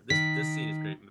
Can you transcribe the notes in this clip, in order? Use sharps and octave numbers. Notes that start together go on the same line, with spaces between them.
D#3 B6